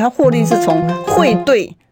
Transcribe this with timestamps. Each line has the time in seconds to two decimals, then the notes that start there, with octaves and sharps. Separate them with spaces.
0.24 D#3
0.31 E3 G#4
0.51 F4
0.70 F4
0.82 E3
0.89 F3 C5
1.07 G#4
1.18 F#3
1.27 F3 F4